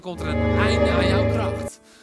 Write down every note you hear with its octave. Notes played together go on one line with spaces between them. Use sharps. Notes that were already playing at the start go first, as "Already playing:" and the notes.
D#2 G#2 C4 G#4 D5